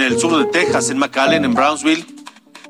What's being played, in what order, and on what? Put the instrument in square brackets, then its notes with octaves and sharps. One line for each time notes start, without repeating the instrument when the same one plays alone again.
[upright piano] B2 A#3 A#4
G#4
G#4
B2 A#3 A#4
F#2 C#3 F#3 A#3 E5
F#5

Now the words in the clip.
el sur de Texas, en McAllen, en Brownsville,